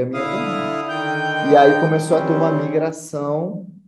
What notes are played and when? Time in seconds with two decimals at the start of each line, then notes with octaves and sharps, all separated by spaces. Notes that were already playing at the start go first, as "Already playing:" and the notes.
0.14 D3 E4 F5 D#6
0.89 D3 D#3 G5 G6
2.08 C#3 G3 C4